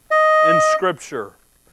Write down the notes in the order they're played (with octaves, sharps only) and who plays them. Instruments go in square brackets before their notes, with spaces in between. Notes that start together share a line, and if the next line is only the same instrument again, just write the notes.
[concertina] D#5